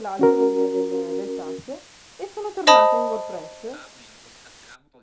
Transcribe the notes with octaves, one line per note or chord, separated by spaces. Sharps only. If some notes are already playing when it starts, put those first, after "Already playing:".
C#4 F#4 A#4
C5 D#5 A5 B5 D#6